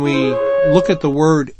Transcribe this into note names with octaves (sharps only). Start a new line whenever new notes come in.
E4
C5
G#4
C#5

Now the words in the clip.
we look at the word